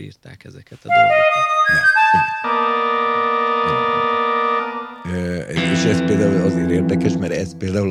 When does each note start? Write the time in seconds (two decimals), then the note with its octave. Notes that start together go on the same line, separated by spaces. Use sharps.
0.89 F5
1.09 D#5
1.31 D#6
1.49 D#6
1.65 G#6
1.83 G6
1.95 A5
2.44 A#3 B3 A#4 D5 D#5 A5
5.57 F2 E3